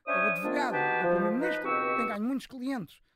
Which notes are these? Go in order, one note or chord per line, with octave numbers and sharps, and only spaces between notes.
C#4 D4 C5 C#5 E5 D#6
D#3 F3 B3 D4
D#4 F#4 G4 B4 G5 A5
F3
D#4 B4
C#2 B2 C4 G4 C#6 E6